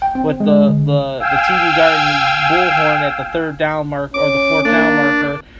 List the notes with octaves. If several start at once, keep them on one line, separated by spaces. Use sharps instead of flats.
G5
C4
G#3
D3
F5 G5 G#5 E6
C#4 D6
A#3 D4